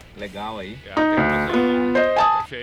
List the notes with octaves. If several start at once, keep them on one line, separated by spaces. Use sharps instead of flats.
D#4
D2
B3 F4
C5 D#5
G#5 A5 D#6